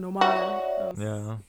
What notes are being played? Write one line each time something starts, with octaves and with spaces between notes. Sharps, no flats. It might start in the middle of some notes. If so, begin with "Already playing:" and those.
F#4 C#5 E5
D5